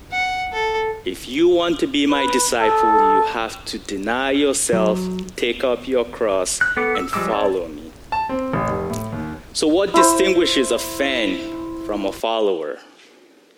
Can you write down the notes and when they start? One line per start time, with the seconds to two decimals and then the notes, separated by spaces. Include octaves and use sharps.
0.12 F#5
0.53 A4
2.10 B4
2.60 A4
4.73 F#3
6.61 F#6
6.77 B3 A4 D6
6.95 E6
7.13 F3 G3 G#3 D6 E6
7.32 C4 C#5 D5 A5 E6
8.12 A5
8.29 C4
8.53 A1
8.67 F1
8.90 A2
9.12 D#2
9.94 E4 C5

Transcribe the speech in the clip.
If you want to be my disciple, you have to deny yourself, take up your cross, and follow me. So, what distinguishes a fan from a follower?